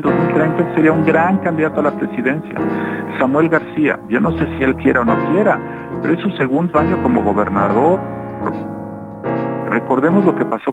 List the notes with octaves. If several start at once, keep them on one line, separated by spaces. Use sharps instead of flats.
C2 C3 F3 A#3 F4
G#1 G2 G3 C#4
G2 F3 G#3 E4
G#2 E3 G3 A#3
A#1 A#2 F3
E1 E2 E3
C#3 E3 A#3 F4 C5
C3 F3 A#3 E4
F1 E2 C#3 E3 A#3
A#1 A#2 G#3 C#4 F4
G#1 G#2 E3 A#3 C#4
C3 E3 A#3 C#4
C#3 E3 G#3 E4 G4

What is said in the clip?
2030 él sería un gran candidato a la presidencia. Samuel García, yo no sé si él quiera o no quiera, pero es su segundo año como gobernador. Recordemos lo que pasó